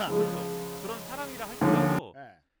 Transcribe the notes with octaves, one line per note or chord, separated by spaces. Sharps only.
C#3 F3 G#3
D#2 D3 F3 A#3 C#4